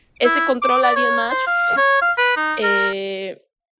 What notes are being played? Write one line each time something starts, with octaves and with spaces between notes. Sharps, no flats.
E4
D6
D5
C#5
C5
F5
C#5
F5
B4
D#4
A#4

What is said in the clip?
ese control a alguien más, eh,